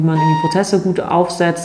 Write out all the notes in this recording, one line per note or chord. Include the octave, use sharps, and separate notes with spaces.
A#5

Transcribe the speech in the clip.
man irgendwie Prozesse gut aufsetzt.